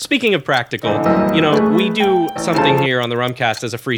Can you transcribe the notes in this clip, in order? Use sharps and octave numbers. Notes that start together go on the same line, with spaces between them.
D3 E3 D#4
C2 F#2 E3 A#3 D#5 E6
A3 G#4 B4 C#6
G5
A1
C#3 F3 A4 C5 A5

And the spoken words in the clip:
Speaking of practical, you know, we do something here on the Rumcast as a free